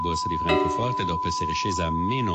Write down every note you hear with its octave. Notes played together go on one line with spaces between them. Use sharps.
D4 F#4 G4 D5 D#5 F#5